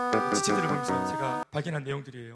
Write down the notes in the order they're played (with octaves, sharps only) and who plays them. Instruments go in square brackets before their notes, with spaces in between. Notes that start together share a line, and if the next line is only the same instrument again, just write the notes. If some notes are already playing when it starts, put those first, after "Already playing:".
Already playing: [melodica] B3
[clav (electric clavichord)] A2 [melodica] G4
[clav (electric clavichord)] G#2
[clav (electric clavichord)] G#2 [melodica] B3
[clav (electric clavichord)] G2
[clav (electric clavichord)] F#2 [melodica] D#4
[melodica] B3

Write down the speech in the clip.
지체들을 보면서 제가 발견한 내용들이에요.